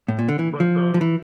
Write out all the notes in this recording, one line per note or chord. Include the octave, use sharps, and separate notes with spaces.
A2
A#2
D3
E3
F3
F3
E3